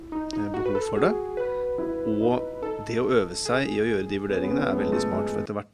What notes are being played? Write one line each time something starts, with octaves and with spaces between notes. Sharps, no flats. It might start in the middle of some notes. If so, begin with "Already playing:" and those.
Already playing: E4
D#4
D#4
F#4
B4
A4
F#4 G#4
B4
E4
D#4
D#4 A4
G#4
B3
C#4
B3
C#4
B3
B3
A3
G#3
A3
G#3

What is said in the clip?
behov for det. Og det å øve seg i å gjøre de vurderingene er veldig smart, for etter hvert